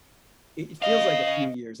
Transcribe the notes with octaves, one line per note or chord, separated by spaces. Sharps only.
C#3 D#5 F5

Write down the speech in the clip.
it feels like a few years.